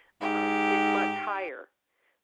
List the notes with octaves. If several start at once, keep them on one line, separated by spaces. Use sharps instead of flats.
G#2 G4